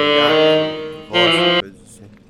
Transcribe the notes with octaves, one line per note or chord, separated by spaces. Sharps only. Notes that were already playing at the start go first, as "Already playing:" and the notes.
Already playing: D3
D#3
F3
E3
F3